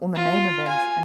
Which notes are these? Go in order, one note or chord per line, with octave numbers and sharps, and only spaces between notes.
F4
G#5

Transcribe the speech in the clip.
ondernemer bent en